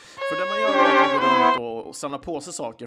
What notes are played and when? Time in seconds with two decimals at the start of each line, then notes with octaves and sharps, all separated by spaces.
0.18 C#5
0.65 C#4 D4 G4
1.20 B3 E4 C5